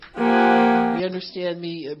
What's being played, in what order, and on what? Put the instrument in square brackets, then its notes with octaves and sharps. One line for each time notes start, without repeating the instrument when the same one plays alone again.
[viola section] F3 F#5 G#5 [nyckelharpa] A#3 G4